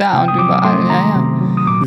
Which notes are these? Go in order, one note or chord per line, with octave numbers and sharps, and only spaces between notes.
C3 G5
D#6
F#3 D6
A3 C6
D#3 A#5
C3
F#3
D#6
A#2 D6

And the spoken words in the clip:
da und überall, ja, ja. Die